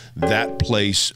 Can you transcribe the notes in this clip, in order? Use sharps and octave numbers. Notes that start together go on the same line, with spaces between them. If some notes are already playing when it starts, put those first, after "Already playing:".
C#4 F#4 G#4 A4 C#5 D5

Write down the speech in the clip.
that place